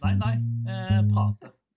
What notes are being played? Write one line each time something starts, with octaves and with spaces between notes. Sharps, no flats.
G2
A#2
G#2